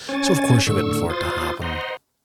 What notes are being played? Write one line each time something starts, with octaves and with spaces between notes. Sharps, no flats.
C#4 C#5 G#5 A6
A2 D3 C#6 E6
F4 C5 C6 D#6 A6
C5 D#5 F#5 A#5 C6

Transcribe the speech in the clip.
So of course you're waiting for it to happen.